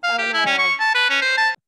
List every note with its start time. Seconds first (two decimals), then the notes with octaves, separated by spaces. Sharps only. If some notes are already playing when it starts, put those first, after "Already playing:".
0.04 F5
0.19 G4
0.34 E4
0.46 C#4
0.59 C#6
0.80 A5
0.95 B4
1.10 C#4
1.22 C5
1.38 A5